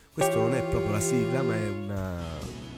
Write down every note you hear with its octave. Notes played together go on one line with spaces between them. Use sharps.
E3 F4 G4 C#5